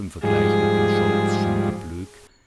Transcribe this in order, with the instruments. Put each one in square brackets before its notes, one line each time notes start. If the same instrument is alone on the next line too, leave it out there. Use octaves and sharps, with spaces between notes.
[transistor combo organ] G#2 F3 G3 [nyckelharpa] G#4